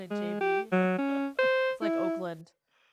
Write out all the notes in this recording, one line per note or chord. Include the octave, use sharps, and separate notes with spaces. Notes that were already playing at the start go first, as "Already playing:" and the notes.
G#3
G4
F#3
C#4
C5
E4